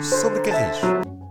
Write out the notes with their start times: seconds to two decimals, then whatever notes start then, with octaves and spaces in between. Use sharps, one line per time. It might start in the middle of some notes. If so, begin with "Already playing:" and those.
Already playing: D3
0.12 C5
0.51 E5 A5
0.83 F#3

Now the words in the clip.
Sobre Carris.